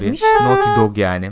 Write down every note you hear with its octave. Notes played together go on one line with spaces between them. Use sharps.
A4
G#4
G4
G#4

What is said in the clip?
gitmiş. Naughty Dog yani.